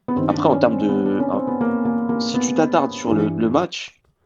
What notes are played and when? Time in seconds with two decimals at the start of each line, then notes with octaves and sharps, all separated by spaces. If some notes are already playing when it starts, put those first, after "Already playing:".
0.08 B3
0.16 G2 D#3 C4
0.34 D4
0.52 C#4
0.71 C4
0.89 B3
1.05 D4
1.20 C#4
1.34 C4
1.47 B3
1.61 A#3
1.85 A#3
2.09 A#3
2.34 B3
3.07 G2 E3